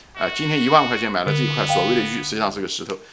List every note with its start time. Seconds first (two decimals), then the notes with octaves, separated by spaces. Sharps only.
0.16 F#4
1.26 D3 B3
1.69 F5 G5